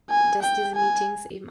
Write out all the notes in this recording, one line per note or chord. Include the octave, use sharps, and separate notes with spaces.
G#5
G5
G#5